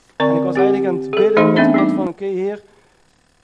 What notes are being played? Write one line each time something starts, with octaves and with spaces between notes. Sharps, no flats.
D3 C4 D5 C#6
C4 G4 F#5
G#4 A4
E3 A3 D#4 G#4 D#5 C6
B3 C4 D4 E5 B5
G3 D#4 D6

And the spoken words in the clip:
En ik was eigenlijk aan het bidden met God van, oké Heer,